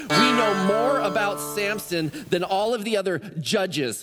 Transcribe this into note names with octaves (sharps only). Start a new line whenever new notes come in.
D3 A3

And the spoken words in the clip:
We know more about Samson than all of the other judges.